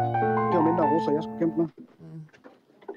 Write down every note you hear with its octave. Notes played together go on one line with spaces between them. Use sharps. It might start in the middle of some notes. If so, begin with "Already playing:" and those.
Already playing: A#2 F#5
G5
A3
C6
A3 A5
A#5
A3 A5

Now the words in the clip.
det var mindre russer, jeg skulle kæmpe med.